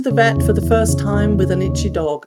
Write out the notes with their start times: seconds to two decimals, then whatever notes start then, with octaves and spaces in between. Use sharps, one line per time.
0.11 C#3
0.36 E2
0.63 E2
0.88 C#3
1.13 E2
1.39 C#3
1.65 D#2